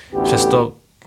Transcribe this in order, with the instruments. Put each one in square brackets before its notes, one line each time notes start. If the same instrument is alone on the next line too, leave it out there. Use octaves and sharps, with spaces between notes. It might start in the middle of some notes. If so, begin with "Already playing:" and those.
[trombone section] A1 D2 B3 G4